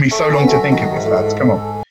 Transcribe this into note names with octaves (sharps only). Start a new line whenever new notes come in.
A3 C#4 A4
C#4 G#5
B3
F#3 A3 A4
D#4
D#3 F#3
E5
G#2
A2 A4
G#2 A4
A4
G#5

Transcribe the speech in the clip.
me so long to think of this, lads? Come on,